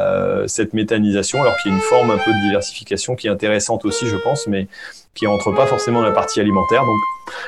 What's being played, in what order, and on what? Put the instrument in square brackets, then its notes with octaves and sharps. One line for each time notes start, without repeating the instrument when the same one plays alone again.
[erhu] F5
A4
G5
[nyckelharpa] A#4
[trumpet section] C#6
G#4
A4
C6